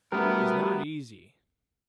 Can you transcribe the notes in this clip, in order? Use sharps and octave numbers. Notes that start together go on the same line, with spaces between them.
F#3 G3 A3 B3 A#4